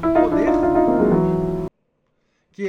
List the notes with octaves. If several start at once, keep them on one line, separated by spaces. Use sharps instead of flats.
E4
D#4 F4
D4 E4
D#4 F4
D#4 F4
D#4 F4
A#3 C4
F#3 G#3
E3 F#3